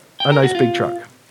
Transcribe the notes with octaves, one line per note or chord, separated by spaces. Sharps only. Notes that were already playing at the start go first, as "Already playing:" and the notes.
G5
A#4
F#4
F4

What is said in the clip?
a nice big truck.